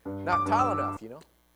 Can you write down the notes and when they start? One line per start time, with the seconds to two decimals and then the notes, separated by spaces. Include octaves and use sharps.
0.05 G2
0.32 D6
0.46 G2
0.59 E6